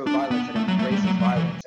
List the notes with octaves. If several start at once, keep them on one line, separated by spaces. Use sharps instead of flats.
D4
B3
A3
F#3
A3
G3
F#3
F#3
E3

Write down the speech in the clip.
of violence that embraces violence,